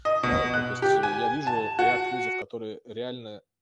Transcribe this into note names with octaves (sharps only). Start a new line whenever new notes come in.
D#5
B2
F#6
G4
G#5
A5
F#4